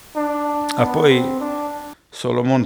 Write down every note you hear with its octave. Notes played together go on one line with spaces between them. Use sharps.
D4
B3
C4
D4